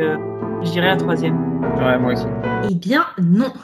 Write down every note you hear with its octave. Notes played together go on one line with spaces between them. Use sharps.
A2 F3 A3 G4
A2 F3 A3
E2 C3 E3 G3 B3 G#4
E2 C3 E3 G3 B3
C2 A#2 F#3 A3 A#4
C2 A#2 F#3 A3
A#2 F#3 A3 B4